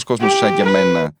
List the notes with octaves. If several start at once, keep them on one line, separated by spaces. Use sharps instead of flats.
G4
B4